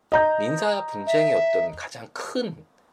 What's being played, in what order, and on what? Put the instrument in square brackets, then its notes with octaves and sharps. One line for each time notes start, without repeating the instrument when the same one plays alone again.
[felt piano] D#5 A#5 G6
[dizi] E5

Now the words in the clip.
민사 분쟁의 어떤 가장 큰